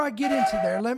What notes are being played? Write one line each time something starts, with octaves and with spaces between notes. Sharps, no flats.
G5
E5
G5
E5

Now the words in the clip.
I get into there, let